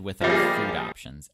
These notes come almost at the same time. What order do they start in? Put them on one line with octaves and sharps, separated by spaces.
F3 G3 A#3 G#4